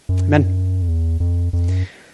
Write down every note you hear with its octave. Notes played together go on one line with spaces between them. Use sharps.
F#2
F2
E2
F2
F2
F#2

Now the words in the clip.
Amen.